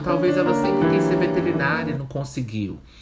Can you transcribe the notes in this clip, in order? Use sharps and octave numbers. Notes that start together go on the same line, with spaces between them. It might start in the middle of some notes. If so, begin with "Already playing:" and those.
Already playing: D2
D3 C#4
D3 D4
D3 A#3 A#4
F#3 G3 G4
E3 A#3 E4
F#3
A#3
F#2
E3
A#3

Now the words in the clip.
Talvez ela sempre quis ser veterinária e não conseguiu.